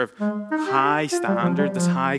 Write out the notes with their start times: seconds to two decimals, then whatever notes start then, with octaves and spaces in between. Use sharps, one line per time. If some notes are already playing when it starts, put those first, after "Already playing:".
0.20 G#3
0.51 D#4
0.66 G4
1.12 F4
1.28 G3
1.42 F3
1.58 G3
1.73 F3